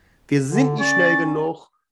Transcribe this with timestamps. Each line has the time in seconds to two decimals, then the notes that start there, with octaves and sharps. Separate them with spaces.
0.49 D3
0.79 C#4 D5